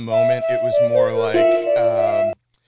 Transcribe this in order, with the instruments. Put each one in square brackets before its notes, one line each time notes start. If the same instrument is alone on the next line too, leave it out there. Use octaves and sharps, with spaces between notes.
[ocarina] E5
E5
D5
C5
A#4
[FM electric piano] F4 [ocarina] E5
[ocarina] D5
E5
F5
E5